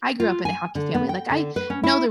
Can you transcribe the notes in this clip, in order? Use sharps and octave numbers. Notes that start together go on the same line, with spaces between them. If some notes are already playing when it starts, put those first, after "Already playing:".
F4
G#5
D3
B3
G5
D3
B4
C#4
E4